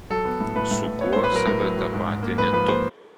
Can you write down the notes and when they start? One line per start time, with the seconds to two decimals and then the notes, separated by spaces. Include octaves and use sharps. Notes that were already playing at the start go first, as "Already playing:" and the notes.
0.10 F#3 A4
0.25 B3
0.40 A2
0.56 A2 B4
0.71 A2
0.86 A2
1.01 B3 C#5
1.13 C5
1.16 A2
1.24 B4
1.32 F#3 A#4
1.47 A2 A#4
1.62 F#3
1.77 F#3
1.93 G#2
2.07 G#2
2.22 A#3
2.38 G#2 B4
2.53 F3 B4
2.68 A#3 C5